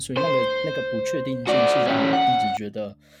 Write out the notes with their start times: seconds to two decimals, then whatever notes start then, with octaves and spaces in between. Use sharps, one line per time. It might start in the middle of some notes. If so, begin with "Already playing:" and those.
0.17 C5
1.47 F#4 D5
1.87 C#4 G4
2.13 F#5